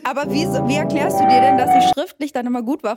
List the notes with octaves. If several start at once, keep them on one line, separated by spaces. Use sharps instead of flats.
E2 C#3 G3
F#1 F#2 C#3 E3 G3
A1 A2 E3 G3 G5
F#2 E3 G3 F#5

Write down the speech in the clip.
aber wie, wie erklärst du dir denn, dass ich schriftlich dann immer gut war?